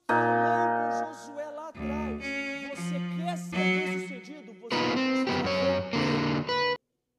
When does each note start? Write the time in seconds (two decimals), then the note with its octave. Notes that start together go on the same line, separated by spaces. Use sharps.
0.09 A#2 D#4
1.75 D2
2.20 C#4
2.75 F3
3.52 F#3 F#4
4.72 A#3 B3 D#4 F4 B4
4.96 C4
5.27 F#2 B3 G4
5.44 F#2 C#5
5.93 D3 A#3
6.49 B4